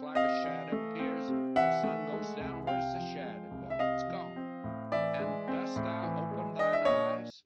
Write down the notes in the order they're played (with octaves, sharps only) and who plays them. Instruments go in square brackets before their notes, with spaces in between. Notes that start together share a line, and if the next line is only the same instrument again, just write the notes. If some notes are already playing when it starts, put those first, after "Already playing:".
Already playing: [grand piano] C4
C3 D#5 F5
E3
A3
C4
C3
E3 E5 F#5
A3
G#3
C2
C3 F5 G5
F3
G#3
C2
E5
C3 D#5 F5
F3
C4
A2
E3 D5 E5
G#3
C4
A2
E3
G#3
D4 D#5
E5
A#2 C#5 D#5